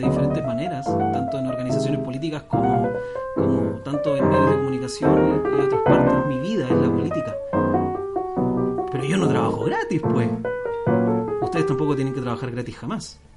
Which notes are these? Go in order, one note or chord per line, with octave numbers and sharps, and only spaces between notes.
D2 C#3 F#3 B3 D#5
D5
D#5
E5
F5
G2 E3 A3 F5
F#5
F5
E5
D#5
C3 D#3 G#3 E5
C2 A#2 G3 A#3 F5
F#5
F5
B4
B4
C5
G2 E3 G#3 C4
D5
C#5
F#2 D#3 G3 C5
C5
G#4
D#2 D#3 G3 C4 A4
A#4
G#4
G4
G#4
G4
A4
C#2 C3 F3 A#3 D4 B4
C5
G2 E3 G#3 B3
D#5
C#5
F#2 D#3 G#3 B3 C5
F#4
G4
F#4
C2 B2 F#3 B3
G4
F#4
G4
G#2 D#3 F#3 A3 C4 G#4
A4
A#4
A#4
A#2 F3 A3
B4
A#4
A#2 F#3 A#3 C#4 B4
A4
G#4
F#4
G4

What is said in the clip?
diferentes maneras, tanto en organizaciones políticas como, como tanto en medios de comunicación y, otras partes. Mi vida es la política. Pero yo no trabajo gratis, pues. Ustedes tampoco tienen que trabajar gratis jamás.